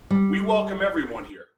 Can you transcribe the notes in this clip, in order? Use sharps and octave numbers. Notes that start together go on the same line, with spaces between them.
G3